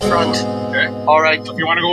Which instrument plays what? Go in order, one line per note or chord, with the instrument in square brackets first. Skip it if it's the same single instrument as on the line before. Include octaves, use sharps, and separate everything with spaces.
[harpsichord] G#2 B2 G#3 C4